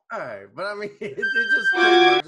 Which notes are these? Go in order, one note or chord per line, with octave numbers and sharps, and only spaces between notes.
G6
F4 F#4 D6 G#6